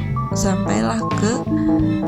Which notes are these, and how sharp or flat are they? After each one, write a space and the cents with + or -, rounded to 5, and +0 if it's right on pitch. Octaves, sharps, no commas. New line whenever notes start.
D6 -20
C6 +35
D#4 +5